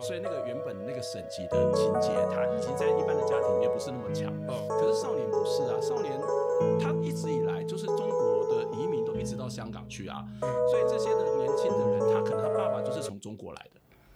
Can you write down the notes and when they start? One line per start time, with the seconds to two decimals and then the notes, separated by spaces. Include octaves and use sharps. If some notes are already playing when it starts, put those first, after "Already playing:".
Already playing: G#2 B4 D#5
0.25 C#5 E5
1.51 F#2 D#3 F#3 A3 B4 D#5
1.73 A4 C#5
1.94 D#5 F#5
2.16 B4 D#5
2.67 B4
2.80 A4 C#5
2.99 G#4
3.10 A4
3.22 B4
3.32 C#5
3.43 B4 D#5
4.07 G#2 D#3 G#3
4.70 A4 C#5
5.02 A4
5.33 G#4 B4
5.60 G#4
5.65 A4
5.97 G#4
6.22 C#5
6.28 G#4 B4
6.49 B4
6.60 G#2 E3 A3 A4
7.24 A4
7.88 G#4 B4
8.11 B4
8.19 A4
8.42 A4
8.51 G#4
8.72 A4
9.14 C#2 B2 G#3
10.42 B4 D#5
10.74 A4 C#5
11.06 A4
11.27 A4
11.48 G#4 B4
11.69 A2 G#3 G#4 B4
12.00 A4 C#5
12.32 E5
12.44 D#5
12.54 C#5 E5